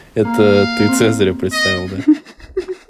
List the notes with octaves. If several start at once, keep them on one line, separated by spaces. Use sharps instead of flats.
A#3 F5
A#3
C4
D#5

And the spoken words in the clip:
Это ты Цезаря представил, да?